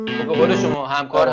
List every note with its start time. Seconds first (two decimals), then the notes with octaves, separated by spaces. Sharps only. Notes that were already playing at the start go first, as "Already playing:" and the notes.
Already playing: A3
0.08 B2
0.35 B2 G3
0.54 G3